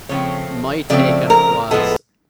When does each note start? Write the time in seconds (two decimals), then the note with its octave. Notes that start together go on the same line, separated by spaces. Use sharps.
0.09 C#3 F3 A3 C4 C#5
0.90 C#3 F3 A3 C4 D5
1.30 A#4
1.71 A2 F3 G#3 B3 A4